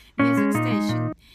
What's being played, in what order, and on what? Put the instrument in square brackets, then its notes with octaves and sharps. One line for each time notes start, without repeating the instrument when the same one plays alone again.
[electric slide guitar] A#2 C#4
G#3
A#2 D#4
G#3
A#2